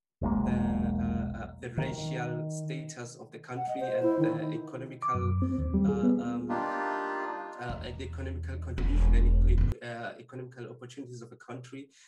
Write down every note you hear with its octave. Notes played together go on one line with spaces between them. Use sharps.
E1 B1 G#3 A#3
D#3
F#5
D#5
C5
E4
D#3
D6
F#2
C4
D#2
G3
G#4
B3
G3 A#3 D4 D#4 F4 G4
E2
E1 D4
G1 B2